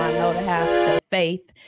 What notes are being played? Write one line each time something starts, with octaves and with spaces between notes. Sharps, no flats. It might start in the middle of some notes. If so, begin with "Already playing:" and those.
Already playing: A#3 F4 A#4 D5
F4 G#4 B4 D5